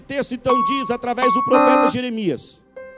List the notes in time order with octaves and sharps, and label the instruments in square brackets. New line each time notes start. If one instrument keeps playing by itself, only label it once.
[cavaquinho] C#6
C#6
[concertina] C4 D4 D#6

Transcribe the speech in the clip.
texto então diz através do profeta Jeremias: